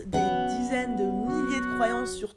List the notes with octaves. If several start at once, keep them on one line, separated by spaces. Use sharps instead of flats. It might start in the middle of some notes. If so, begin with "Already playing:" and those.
F#3 B3 C#4 B4 F#5
F#3 F#4